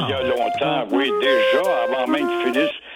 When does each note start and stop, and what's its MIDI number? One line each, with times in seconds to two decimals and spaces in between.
0.18 0.35 72
0.38 0.58 77
0.63 0.80 51
0.91 1.03 61
1.07 1.23 68
1.24 1.60 72
1.65 2.04 72
2.07 2.15 63
2.19 2.52 65
2.55 2.68 74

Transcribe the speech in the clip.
il y a longtemps, oui, déjà, avant même qu'il finisse